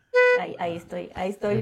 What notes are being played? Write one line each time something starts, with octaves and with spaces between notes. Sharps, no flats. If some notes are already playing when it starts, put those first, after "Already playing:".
B4